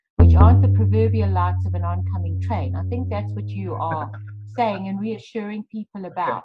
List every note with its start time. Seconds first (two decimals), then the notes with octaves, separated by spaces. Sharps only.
0.20 F2
0.29 E2
0.40 F2
0.53 G2
1.20 F#2
3.19 G#2
4.52 A2
4.86 A#2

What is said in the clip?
which aren't the proverbial lights of an oncoming train. I think that's what you are saying and reassuring people about.